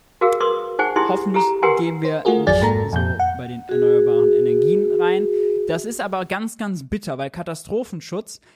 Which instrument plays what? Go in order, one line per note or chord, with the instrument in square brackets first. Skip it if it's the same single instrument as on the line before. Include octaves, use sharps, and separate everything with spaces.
[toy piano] F#4 G#4 A#4 F5 E6
A#4 B4 C6 D6 D#6
D#4 G#4 C5 F#5 G#5 C#6
D#4 E4 G4 G#4 C6 D#6
G4 A4 A#5
G4 A#4 B4 F#5 G#5 C6
[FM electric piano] C5
A3 F4 F#4 G#4 A#4
G#1 F2 F#3 G#4 D5 A6
G#2 A#3 A4 A#5
F2 A#2 G6
F#5
[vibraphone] F#4 G#4